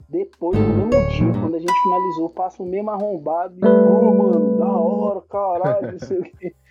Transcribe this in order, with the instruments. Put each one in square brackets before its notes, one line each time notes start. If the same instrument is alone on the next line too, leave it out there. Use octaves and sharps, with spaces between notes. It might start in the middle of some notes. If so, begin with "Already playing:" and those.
[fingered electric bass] G1 G#2 A3 [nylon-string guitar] D#4 G4 A4
[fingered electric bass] D1 [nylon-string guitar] C#5
[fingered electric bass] A#2 F3 F#3
[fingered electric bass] G2 [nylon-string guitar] A#2
[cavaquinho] B5
[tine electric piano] G3 A3 B4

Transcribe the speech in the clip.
Depois, no mesmo dia, quando a gente finalizou, passa o mesmo arrombado e, ô, oh, mano, da hora, caralho, não sei o quê.